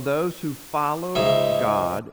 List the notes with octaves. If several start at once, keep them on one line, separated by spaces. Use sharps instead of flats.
C#2 G#2 E5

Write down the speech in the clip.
those who follow God